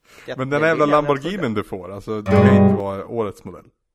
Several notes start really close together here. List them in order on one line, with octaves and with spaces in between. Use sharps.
G2 G#3 B2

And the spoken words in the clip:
Men den här jävla Lamborghinin du får, alltså det kan ju inte vara årets modell.